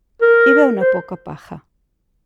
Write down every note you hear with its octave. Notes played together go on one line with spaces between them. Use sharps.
A#4
C5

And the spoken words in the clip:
y ve una poca paja.